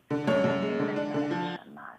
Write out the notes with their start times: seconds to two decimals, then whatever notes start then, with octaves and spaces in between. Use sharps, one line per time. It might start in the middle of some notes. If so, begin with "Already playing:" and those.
0.10 D3
0.27 F#2 C#5
0.44 F#2
0.62 G#3
0.79 D3
0.96 D4
1.14 D3
1.31 F3